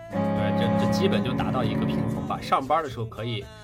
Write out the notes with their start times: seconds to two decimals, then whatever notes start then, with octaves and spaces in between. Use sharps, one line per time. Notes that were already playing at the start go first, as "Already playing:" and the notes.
0.11 G#2 F3 G#3 C#4
1.26 D2 C#3 F3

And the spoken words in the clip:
对，这这基本就达到一个平衡吧。上班的时候可以